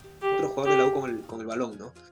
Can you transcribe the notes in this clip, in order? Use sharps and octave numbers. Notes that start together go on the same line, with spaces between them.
G4
G4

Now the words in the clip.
otro jugador de la U con el, con el balón, ¿no?